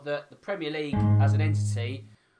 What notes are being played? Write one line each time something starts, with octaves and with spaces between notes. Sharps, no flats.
G#2 G#3